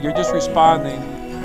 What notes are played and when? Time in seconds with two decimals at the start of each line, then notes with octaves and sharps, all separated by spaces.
0.05 E5
0.15 D#5
0.27 B3 C#5
0.65 C#3 D#5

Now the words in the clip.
You're just responding